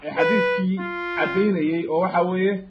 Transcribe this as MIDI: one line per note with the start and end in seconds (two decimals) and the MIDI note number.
0.18 0.60 71
0.79 1.50 65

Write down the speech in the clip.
xadiidkii caddaynayey oo waxa weeye